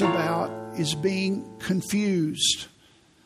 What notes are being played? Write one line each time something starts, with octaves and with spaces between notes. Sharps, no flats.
A2 F4 C#5 A#5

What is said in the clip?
about is being confused.